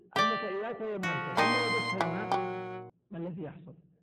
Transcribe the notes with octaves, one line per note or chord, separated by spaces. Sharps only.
A3 G4 D5
F3 F#4
A#2 A#3 D4 D#4 G4 C6
E3 F#3
F#4 G4